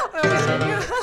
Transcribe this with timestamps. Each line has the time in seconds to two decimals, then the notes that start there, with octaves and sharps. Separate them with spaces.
0.23 E3 G4
0.30 D#3
0.39 D3
0.47 D#3
0.61 D#3